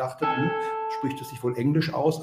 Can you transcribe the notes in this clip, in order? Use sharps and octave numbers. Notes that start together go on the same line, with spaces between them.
A4 G#5